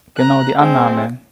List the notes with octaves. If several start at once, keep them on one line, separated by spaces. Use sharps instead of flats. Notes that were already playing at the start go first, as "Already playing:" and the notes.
A#5 F#6
G#3 C4